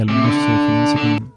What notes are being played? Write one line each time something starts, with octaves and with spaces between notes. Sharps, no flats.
C3
D3
D3